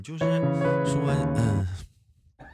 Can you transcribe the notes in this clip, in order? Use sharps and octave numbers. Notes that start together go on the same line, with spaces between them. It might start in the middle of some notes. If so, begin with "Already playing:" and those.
E3 C#5
C#3
C#5
C#3 B4
C#3
D#2
D#2